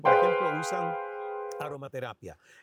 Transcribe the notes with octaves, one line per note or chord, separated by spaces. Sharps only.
G#4 B4 C5 F5 G5 C6